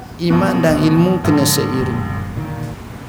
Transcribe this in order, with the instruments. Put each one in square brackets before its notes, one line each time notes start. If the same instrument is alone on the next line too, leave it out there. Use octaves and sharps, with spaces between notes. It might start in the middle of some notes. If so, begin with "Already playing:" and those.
[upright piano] A#1 B2
[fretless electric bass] D2
[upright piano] A#1 D3 [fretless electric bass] G#2
[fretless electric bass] D1 F#2 G#3
A#2 D3 D#3